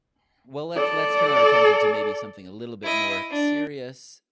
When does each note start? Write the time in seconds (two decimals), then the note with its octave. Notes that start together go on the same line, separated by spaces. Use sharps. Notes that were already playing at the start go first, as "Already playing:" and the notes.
0.76 A4 D5
2.83 E4 D#5
3.30 D4